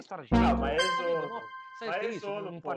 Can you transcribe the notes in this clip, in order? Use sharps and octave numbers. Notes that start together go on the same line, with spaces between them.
B1 A#3
C6 G6